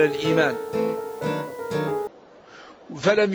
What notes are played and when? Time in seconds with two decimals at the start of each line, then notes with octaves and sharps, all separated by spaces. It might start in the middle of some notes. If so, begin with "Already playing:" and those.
Already playing: G4 G#4
0.09 A4
0.24 E3 A3 C4 F4 A4
0.49 A#4
0.73 E3 A3 C4 F4 A4
0.97 A#4
1.21 D#3 F#3 A#3 D4 B4
1.48 B4
1.59 A#4
1.70 D#3 F#3 A#3 D4 A4
1.87 G#4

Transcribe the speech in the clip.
الإيمان. فلم